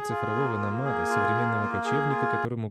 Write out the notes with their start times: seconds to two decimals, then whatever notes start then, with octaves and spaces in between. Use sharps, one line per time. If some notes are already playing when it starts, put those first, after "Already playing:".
Already playing: G#4
0.10 F4
0.35 A#3
0.60 A#3
0.85 G#4
1.10 F4
1.35 A#3
1.60 A#3
1.85 G#4
2.10 F4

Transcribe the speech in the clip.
цифрового намада, современного кочевника, которому